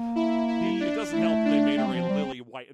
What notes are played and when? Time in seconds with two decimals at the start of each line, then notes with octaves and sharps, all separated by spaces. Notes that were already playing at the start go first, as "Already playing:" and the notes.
Already playing: A#3
0.16 E4
0.48 E4
0.80 D4
1.12 A3 E4
1.45 D4
1.77 A3 C4
1.86 G3
1.93 F3
2.09 G3